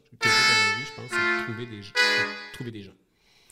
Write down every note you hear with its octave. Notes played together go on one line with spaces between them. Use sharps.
G#3 B3 F4 A4
A3 F4
G#3 D4 F#4 G#4 B4